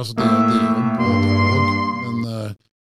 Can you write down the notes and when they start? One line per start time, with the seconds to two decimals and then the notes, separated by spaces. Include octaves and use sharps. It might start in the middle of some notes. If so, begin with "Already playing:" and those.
0.17 A2 A3 A#3 E5
0.99 G2 A#3 C6